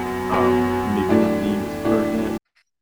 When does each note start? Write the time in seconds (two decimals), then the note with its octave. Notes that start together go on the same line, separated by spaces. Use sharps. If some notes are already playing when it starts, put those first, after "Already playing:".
Already playing: F#2 F#3 B3
0.32 F#2 F#3 B3
1.08 A2 E3 A3 D4
1.85 A2 E3 A3 D4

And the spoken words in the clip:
Um, maybe the theme is pertinent